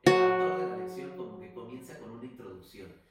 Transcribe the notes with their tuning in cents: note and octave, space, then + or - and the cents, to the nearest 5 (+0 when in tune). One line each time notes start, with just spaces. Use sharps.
F#3 -25 F#4 +0